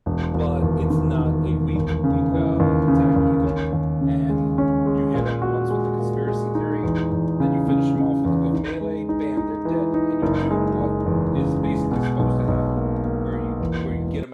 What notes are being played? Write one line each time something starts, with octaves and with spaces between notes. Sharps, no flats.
E1
E1
D#2
D#3
D#3
E1
D#2
C#3
E3
D#2
C#3
D#2
C#4
D#2
C#3
G#3
C#4
G#3
A#2
F#4
G#3
A#2
G#3
D#4
E2
E2
C#3
C#3
C#3
E2
D#4
G#3
D#4
D#4
E3
D#4
F#1
G#3
F#1
E2
C#3
G#3
B2
B1
B1
A#3
A#3
A#3
E2
E1